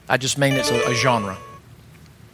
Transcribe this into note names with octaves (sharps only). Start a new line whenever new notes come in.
D5
D4
A4
B4
C#5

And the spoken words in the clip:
I just mean it's a, a genre.